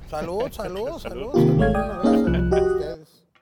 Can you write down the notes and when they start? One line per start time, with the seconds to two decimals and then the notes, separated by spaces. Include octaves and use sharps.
1.34 C3 D#3 A#3 F4 G4
1.58 A1 G#3 A3 C#5 F5 G#6
1.75 D5 G5 D#6
2.03 A#3 C#4 D#4 G#4 D#5 F5
2.27 C2 F3 F#6
2.51 F#4 G4 D#5 F#6